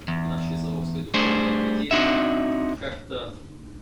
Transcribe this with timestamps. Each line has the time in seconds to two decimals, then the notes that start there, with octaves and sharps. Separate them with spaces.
0.08 E2
1.14 G3 A3 D4 G#4 C5
1.91 C4 D4 D#4 F#4 E5